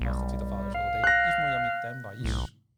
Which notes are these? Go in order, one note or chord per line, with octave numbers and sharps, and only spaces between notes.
B1 G3
F5
F#6 A#6
B1